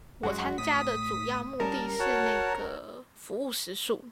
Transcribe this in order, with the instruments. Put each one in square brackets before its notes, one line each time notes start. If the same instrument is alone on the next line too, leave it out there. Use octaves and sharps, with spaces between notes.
[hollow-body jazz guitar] F#2 F#3 G#3 [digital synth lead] F#4
[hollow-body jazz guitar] A2 [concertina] D#6 [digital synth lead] B6
[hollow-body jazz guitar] G3 C#4 [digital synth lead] A#4 [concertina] A5
[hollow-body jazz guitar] F#4 [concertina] C#5 F#5 A5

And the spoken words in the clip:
我参加的主要目的是那个服务时数，